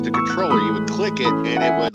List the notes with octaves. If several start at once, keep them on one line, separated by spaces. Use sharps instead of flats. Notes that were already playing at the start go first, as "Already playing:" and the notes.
Already playing: A2 E3 B3
C#6 E6
F#6
E6
A2 E3 G#3 B5 D#6
E3 A3 C#4 B5 D#6
F#5
E5 G#5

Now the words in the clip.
the controller. You would click it, and it would